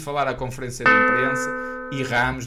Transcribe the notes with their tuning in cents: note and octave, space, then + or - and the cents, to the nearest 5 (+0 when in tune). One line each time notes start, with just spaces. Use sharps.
B3 +45 A4 +0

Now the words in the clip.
falar à conferência de imprensa, erramos